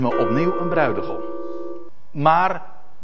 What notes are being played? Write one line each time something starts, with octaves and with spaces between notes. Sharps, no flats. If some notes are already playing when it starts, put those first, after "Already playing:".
E4 F4 G#4 B4 C#5 D6